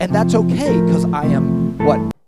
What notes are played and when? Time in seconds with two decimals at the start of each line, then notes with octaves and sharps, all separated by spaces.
0.08 F2 C3 F3
0.65 A2 F3 A3 A#4
1.23 E2 C3 F3 A3
1.79 G2 E3 A3 A4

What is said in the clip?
And that's okay because I am what